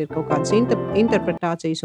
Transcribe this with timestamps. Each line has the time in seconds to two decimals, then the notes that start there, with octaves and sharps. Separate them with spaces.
0.10 C2 A4
0.29 C3 F3 C4 C5
0.49 C2 C5
0.68 C3 F3 C4 D5
0.88 E2 D5
1.08 E3 A3 D4 A5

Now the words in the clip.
ir kaut kādas inter interpretācijas,